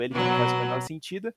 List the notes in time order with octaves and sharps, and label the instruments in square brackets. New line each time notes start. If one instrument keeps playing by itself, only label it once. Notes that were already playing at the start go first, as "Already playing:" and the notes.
[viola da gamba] B2 F#3